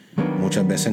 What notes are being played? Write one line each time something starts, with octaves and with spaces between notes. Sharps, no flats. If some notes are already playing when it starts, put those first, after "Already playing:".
D#3 F#3 G3 A#3 B3 D4